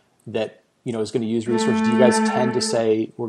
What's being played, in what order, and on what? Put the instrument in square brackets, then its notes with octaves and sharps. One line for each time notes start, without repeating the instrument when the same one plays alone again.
[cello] A3 [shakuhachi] A4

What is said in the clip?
that you know is going to use resource, do you guys tend to say we're